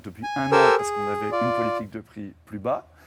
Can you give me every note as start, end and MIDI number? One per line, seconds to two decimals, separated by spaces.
0.23 0.50 80
0.52 0.75 67
0.52 0.75 69
0.52 0.75 70
0.52 0.75 72
0.52 0.75 80
0.52 0.75 88
0.78 1.30 68
1.32 1.77 65
1.32 1.77 74